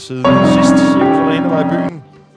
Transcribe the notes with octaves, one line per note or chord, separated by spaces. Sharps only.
F2 C3 G3 C#5
D#4
C#4
G4
D#5